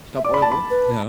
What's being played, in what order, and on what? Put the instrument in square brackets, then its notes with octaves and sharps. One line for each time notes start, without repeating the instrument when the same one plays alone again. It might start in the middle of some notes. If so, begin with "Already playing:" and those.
[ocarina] E5
[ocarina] D5 [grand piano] D6
[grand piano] B5
A5
B5
[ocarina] B4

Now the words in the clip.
Ich glaube Euro. Ja.